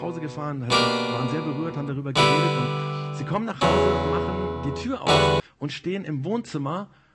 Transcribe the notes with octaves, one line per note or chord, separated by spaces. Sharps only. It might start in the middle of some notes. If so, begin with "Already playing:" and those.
Already playing: B2
B2 A#3 D4 G4 A#4
D3 G3 B3 E4 G4
E2 C#3 F#3
E2 D3 G3 B3 F#4